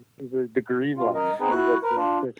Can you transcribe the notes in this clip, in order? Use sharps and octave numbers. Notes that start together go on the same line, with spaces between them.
B2 F4
A#4 D#5
B3 C4 D#4 G#4 B4
E4 F#4 C#6 F#6
A#4 B4
D4 F4